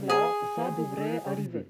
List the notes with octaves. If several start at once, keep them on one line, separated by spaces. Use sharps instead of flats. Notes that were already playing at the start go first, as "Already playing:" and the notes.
G#4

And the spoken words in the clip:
là, ça devrait arriver.